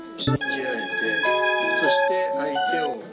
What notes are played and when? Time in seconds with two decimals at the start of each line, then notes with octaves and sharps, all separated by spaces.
0.27 C3 D4 A4
0.41 G#5 G#6
1.23 F#4 D#5 B5
1.84 C#5 A5
2.55 F#5 F#6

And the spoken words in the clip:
信じられてそして相手を